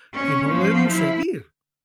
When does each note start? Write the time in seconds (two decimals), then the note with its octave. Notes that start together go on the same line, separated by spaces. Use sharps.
0.14 C#4
0.49 F3
0.90 E4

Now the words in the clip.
que no debemos seguir.